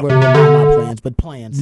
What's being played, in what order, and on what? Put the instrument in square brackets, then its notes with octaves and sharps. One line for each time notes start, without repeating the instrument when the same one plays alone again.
[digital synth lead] C3
C3
D3